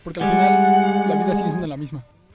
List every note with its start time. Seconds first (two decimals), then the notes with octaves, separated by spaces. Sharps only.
0.21 G3 G#3 F#5